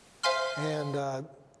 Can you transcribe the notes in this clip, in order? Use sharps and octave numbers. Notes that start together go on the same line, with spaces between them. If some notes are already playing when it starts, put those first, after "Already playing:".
C5 E5 F5 G#5 C6 F6